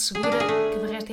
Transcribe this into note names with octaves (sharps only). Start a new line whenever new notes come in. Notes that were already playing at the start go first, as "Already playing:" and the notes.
G#4
D4
A#4
G#4
A3